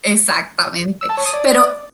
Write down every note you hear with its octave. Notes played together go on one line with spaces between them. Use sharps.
E6
A5
C#5
D#6
D5